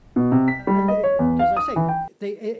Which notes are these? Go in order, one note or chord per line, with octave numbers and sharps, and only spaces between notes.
B2
C3
B6
G3
D#5
C#5
E2
F5
D#6
E3
G5